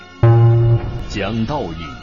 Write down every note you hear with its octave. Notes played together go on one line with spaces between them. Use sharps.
A#2